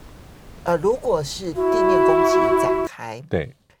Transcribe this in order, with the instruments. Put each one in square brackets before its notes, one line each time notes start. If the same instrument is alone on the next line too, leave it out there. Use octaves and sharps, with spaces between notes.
[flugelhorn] E4 [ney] F#4